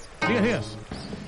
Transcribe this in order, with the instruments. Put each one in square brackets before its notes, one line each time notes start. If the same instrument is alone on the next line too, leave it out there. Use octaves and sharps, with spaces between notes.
[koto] A2 G#3 D#4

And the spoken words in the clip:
Digues, digues.